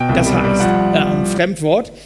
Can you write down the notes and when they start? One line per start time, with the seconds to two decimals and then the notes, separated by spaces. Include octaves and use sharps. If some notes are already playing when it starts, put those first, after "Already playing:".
Already playing: B2 G5
0.09 C2
0.26 G3
0.44 G3
0.60 F3 F#5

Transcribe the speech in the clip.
Das heißt, ein Fremdwort,